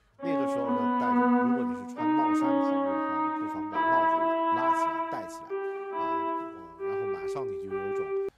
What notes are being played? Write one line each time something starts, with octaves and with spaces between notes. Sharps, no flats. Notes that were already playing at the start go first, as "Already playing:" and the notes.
C#4
B3
D#4
C#4
D#4
E4
E4
G4
E4
G4
G4